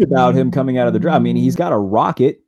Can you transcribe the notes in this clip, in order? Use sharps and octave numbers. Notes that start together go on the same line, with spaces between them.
F3
F3
F3
F3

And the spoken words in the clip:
about him coming out of the draft. I mean, he's got a rocket.